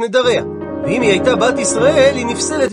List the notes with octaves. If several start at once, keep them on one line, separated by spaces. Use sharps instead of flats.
F2 D#3 G#3 D#4
D#4
C#4
C#4
F2 D#3 G#3 D#4
C#4
C#4
C#4
D#4
F2 D#3 G#3 C#4
G4
G#3 G4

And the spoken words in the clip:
נדריה. ואם היא הייתה בת ישראל, היא נפסלת